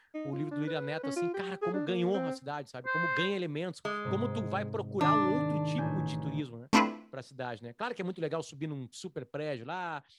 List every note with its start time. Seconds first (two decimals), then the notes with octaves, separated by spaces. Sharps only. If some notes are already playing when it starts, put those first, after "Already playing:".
0.14 D#4
0.32 F4
0.51 D4
0.67 B4
1.03 C#4
1.16 F4
1.34 G4
1.62 G#4
1.74 D4
1.87 A#3
2.14 C4
2.86 C5
3.85 G#3
4.04 G#2 C3
5.01 D#3 D4
5.78 A1 G#5 G6
6.73 A3 C4 D4 E4 F4 B4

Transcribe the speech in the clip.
o livro do Lira Neto, assim, cara, como ganhou a cidade, sabe? Como ganha elementos, como tu vai procurar um outro tipo de turismo, né? para a cidade, né? Claro que é muito legal subir num super prédio lá,